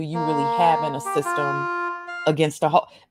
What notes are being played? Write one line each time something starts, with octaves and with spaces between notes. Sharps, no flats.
A#3
G4
F4
F5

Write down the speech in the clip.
you really have in a system against a whole